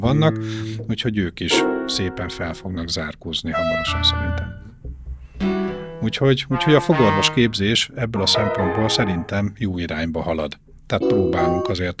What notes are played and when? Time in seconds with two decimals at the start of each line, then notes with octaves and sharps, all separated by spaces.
0.05 A2
1.50 C4 E4 F#4 A4 A#4
3.54 E5
3.87 E2 A#2 D4 F#6
5.40 G3 C#4 D4 E4 F#4 E5
5.68 E3
6.50 F3
6.91 D#3
8.16 F#2
8.34 F4 A#4 B4 D#5 E5
8.58 A1 G#4 A4 C6 A6
11.00 C#4 E4 F#4 B4
11.37 F4 F#4 D#5 G5 C#6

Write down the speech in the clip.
vannak, úgyhogy ők is szépen fel fognak zárkózni hamarosan szerintem. Úgyhogy, úgyhogy a fogorvos képzés ebből a szempontból szerintem jó irányba halad. Tehát próbálunk azért